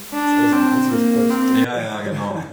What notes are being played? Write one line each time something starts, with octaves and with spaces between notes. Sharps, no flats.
D4
C4
A#3
C4